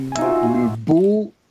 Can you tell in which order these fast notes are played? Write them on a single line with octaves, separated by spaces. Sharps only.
G#5 E5 D#4 F4 F#4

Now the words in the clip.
le beau,